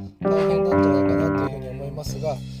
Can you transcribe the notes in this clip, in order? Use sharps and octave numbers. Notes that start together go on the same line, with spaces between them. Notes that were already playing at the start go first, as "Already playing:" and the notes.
G3
G2